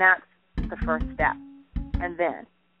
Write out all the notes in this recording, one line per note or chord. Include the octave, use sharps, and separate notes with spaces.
A#3
A3
A#3
C4
C#4
C#4
C#4